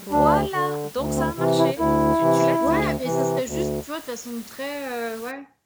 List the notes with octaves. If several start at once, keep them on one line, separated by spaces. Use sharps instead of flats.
D2 D4
D3
D2
C4
C3 E3
E4
D2 E4
C3 E3
D2
C3 E3
D2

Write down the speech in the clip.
Pour. Voilà, donc ça a marché. Tu, tu l'as dit. Ouais, mais ça serait juste, tu vois, de façon très. euh, ouais.